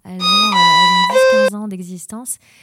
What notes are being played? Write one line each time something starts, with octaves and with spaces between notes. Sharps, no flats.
D#6
B5
C5